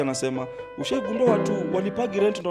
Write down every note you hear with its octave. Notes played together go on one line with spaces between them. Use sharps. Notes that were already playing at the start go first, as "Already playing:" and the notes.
Already playing: C5 E5
E5
B4
B4
C5
C5
B4
C5
E3 G3 C4 B4
C5
B4
D5
D5
D5
C5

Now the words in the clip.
anasema ushaigundua watu walipagi rent ndo